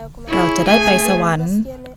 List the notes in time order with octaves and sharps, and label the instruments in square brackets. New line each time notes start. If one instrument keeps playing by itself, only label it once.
[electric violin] E4 [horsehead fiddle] G#4 C#5
[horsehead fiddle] A3 G#4 [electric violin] G#5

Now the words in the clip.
เราจะได้ไปสวรรค์